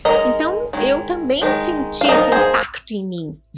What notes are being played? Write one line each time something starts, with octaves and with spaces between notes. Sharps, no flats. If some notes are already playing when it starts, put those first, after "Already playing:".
G#3 D#4 A#4 D#5
D#3 G#3
D#3 G#3 D#4
F5
F3 A#3 D#4 A#4 D#5
G#4 C5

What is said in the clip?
Então, eu também senti esse impacto em mim,